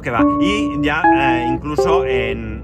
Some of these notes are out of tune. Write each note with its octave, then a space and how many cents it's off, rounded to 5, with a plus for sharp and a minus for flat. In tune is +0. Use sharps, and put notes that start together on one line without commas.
D4 -15 C#6 +0
E4 +0 G#5 +15
G4 +0 C5 +20